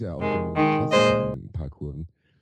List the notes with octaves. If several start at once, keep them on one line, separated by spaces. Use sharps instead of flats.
C3 D#3 G#3
D#3 G#3
A#2 G#3 C5 D#5